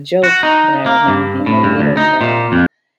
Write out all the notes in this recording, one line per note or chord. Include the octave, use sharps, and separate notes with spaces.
F#4
D#4
A#3
G2
A2
G2
D2
D#4
A#2
F2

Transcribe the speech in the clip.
joke, but I remember being a little girl